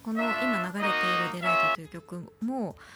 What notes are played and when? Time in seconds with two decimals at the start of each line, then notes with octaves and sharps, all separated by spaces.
0.17 A3 D4 F4 E5
0.79 A#3 D#4 F#4 D#5
1.42 A#3 C#4 F4 E5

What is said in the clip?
この今流れている「デライト」という曲も